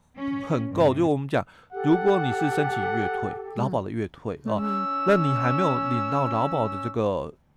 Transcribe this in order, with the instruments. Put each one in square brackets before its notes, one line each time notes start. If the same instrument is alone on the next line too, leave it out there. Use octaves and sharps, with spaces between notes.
[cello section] C#4
G2 C3
[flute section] G4 A4 [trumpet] F#5
[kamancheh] C#4 E6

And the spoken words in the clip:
很够，就我们讲，如果你是申请月退劳保的月退哦，那你还没有领到劳保的这个。